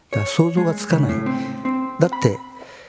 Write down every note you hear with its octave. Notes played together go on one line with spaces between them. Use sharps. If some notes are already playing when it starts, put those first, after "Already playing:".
C#5
G#3
C#3
A2
C4
C4
B5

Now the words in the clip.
だから想像がつかない。だって